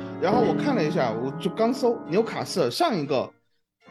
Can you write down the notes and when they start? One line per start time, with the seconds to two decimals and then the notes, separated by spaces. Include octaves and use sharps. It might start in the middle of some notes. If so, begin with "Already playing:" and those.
Already playing: A2 F#3 C#4
0.30 C#3 E3 G#3 D4 G#4